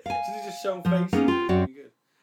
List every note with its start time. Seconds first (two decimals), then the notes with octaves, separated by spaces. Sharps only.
0.06 F5 G#5
0.85 F3 C5
1.13 A#3 B3 C#4 D#4 G#4
1.28 F4 G5
1.49 F#2 C4 F#4 C#5 D5